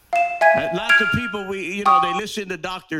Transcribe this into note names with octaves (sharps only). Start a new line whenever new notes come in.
F5 E7
E5 G#5 G#6 D#7
F6 G#6 D7 F7
G5 C#6 D#6